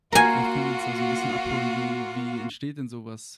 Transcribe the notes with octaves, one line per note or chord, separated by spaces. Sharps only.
A#3 F4 F#4 A#4 G#5